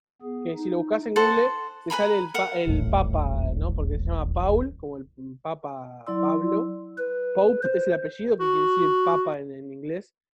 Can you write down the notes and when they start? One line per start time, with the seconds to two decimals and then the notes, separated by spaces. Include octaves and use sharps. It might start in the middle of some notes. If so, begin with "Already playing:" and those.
0.22 B3 G#4
0.56 D#4
1.16 A4 C5 F#5
1.90 B4 G#5 A#5 B5
2.34 A#4 F#5
2.67 D#1 A1 E2 A2
6.07 F#3 E4 D5 C6 E6
6.98 B4
7.63 C5
8.40 F#4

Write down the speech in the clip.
Que si lo buscas en Google te sale el, el Papa, ¿no? Porque se llama Paul, como el Papa Pablo. Pope es el apellido, que quiere decir Papa en, en inglés.